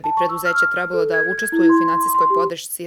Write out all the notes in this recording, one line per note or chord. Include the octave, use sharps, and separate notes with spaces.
A5
C#6
E6
F6
A4
G#6
G#6
E4
C6
C6
G4